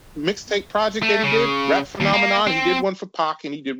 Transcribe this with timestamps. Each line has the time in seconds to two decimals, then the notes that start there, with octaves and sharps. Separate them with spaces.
1.03 A3
1.24 C#3
2.00 D#2
2.13 A#3
2.47 C4